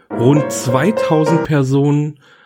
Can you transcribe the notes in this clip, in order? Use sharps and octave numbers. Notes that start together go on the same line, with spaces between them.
G#2 G3 A#3 E4
C5
C#5
C5
C5
C3 E3 G3 A#4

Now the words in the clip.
rund 2000 Personen